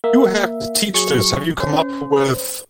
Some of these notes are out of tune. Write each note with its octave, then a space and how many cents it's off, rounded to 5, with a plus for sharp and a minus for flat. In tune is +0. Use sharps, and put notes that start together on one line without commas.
A#3 +0 E5 +0
F#3 +0 G#4 +0 C#6 -10
C#4 +0 C5 -35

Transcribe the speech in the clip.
you have to teach this, have you come up with